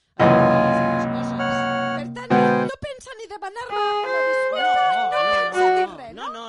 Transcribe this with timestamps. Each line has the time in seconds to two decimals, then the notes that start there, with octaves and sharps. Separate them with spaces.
0.20 C#2 F#2 C3 E3 A#3 F4 D#5 G#5
1.39 C#5 F#5 F6
2.30 B2 D3 G#3 B3 C5 G5 G#5
3.71 G#4
4.06 C5
4.56 F#5
5.13 D5
5.54 F#4